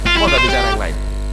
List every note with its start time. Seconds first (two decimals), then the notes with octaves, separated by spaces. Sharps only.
0.06 F4
0.17 E4
0.27 F4
0.38 C5
0.48 G4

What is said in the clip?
Kok nggak bicara yang lain?